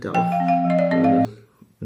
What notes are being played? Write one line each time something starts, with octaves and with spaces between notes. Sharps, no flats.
F3 G5
F5
C4
F5
F3 D#5
D5
C4 D#5
F5